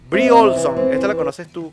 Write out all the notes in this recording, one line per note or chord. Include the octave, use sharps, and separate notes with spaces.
C4 E5
D#5
C3 E5
E3
C4
E3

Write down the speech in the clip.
Brie Olson, esta la conoces tú.